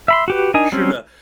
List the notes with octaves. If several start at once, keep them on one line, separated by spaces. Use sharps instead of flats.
E5 B5 C6
F#4 G4 B4
D4 D#4 A#4 D#5 G#5
F#3 G3 C4 C#4 C5